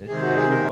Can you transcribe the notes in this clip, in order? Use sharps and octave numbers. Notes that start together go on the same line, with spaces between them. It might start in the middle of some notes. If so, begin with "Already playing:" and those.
C3 D#3 G#3 C4 G#4
F#4
G#4
A#4